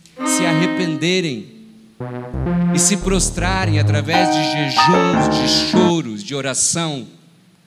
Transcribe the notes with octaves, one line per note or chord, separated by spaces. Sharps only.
C4 D#4
B2
C2
F3
D#1
G#1
G#2
D#4 F#5 G5
G5 A#5 D#6 A6 E7
C#4 A4
D2 D#3 G5
G#2 A3